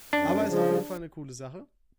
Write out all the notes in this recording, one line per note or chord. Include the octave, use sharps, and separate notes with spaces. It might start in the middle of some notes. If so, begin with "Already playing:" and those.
F#2 D4
C#3 F3